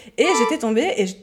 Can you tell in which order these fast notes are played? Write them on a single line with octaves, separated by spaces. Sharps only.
D6 B5 A4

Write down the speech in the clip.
et j'étais tombée et